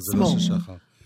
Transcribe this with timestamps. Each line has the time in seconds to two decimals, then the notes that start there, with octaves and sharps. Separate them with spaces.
0.13 C4
0.18 A#3
0.22 G#3
0.26 F3